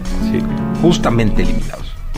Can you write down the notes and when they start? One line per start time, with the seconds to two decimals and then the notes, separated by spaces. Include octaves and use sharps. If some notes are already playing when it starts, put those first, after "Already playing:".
Already playing: F#3
0.10 C#4
0.20 A3
0.34 D3
0.49 C#3
0.59 F3
0.68 F#3
0.78 A3
1.35 B3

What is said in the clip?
Sí. Justamente eliminados.